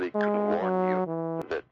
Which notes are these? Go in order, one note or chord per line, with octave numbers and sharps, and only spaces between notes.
G#3
F#3
E3